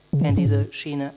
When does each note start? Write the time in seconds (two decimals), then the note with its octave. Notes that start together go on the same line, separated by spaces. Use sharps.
0.13 C#3
0.21 D#3
0.29 G2
0.37 F3
0.46 G#2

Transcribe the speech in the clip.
in diese Schiene